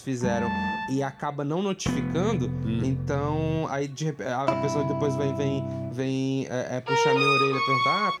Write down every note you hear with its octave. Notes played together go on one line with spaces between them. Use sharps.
F2 G3 A3 A5
F1 B3
G2 C3 E4
A#4
D#6
C#6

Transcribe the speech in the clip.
fizeram e acaba não notificando. Hum. Então, aí de, a pessoa depois vem, vem, vem é, é, puxar minha orelha, perguntar: ah, por